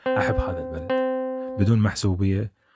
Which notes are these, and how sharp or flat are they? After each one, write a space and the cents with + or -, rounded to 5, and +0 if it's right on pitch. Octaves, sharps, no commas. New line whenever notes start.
C4 -20
C4 -15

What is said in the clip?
أحب هذا البلد. بدون محسوبية